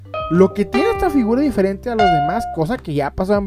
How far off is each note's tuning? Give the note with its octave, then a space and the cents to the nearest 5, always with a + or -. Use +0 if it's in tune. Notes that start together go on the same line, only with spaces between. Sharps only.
D#5 +20
G4 +5
F5 +35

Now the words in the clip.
Lo que tiene esta figura diferente a los demás, cosa que ya ha pasado en